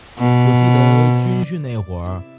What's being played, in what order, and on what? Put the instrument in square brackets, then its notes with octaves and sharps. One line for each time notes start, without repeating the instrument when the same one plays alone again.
[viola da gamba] B2